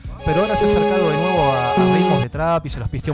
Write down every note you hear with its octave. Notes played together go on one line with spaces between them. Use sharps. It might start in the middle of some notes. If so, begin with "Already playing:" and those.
G#4 C#5 G#5
G#3
F#3